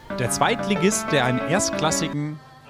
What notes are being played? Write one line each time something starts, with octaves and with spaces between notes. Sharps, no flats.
G3
C#3
C#3
G3
A4
A3
A3
E5
C#4
E4
G3
C#4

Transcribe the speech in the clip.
der Zweitligist, der einen erstklassigen